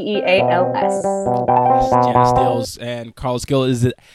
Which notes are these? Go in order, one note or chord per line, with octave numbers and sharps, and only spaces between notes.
C4 C5
G5
F#5
B2 E5
D#5
C4
G3 F#5
G3
B2
B2 G5
A5
C4 G5
B2
B2
C4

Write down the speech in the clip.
E A L S. Jana Steals and Carlos Gil is